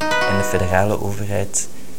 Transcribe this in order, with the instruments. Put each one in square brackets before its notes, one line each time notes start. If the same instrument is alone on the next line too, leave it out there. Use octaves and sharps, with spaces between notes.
[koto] D#4
B4
F#4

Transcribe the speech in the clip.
En de federale overheid